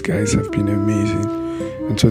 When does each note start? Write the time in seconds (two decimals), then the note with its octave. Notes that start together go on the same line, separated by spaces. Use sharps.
0.16 A#4
0.32 A4
0.49 E4
1.79 D#4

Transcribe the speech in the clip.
guys have been amazing. And so